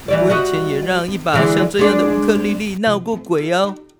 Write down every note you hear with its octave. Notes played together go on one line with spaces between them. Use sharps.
E3 G3 D5
G3 F#4 D#5
D3 E3 G#3
G#3 D4